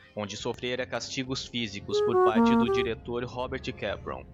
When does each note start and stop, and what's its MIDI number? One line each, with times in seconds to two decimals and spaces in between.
1.91 2.11 68
2.12 2.29 66
2.35 2.63 58
2.66 2.82 67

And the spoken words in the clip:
onde sofrera castigos físicos por parte do diretor Robert Capron.